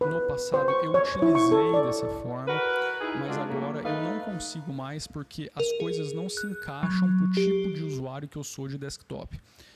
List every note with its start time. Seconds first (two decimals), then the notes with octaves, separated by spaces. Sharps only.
0.01 B4
0.54 C5
0.68 C#6
0.94 C#5
1.22 E4
1.35 C#6
1.52 A4
1.74 D5
2.47 F#4 A#4 B4
3.01 D#4 E4 G#4
3.28 G#3 D4 F4 F#4
3.49 F#3 A3 A#3
3.85 A3 D#4 B4 F5
5.60 A#4
5.80 G#4
6.37 F#6
6.83 F#3
7.37 G4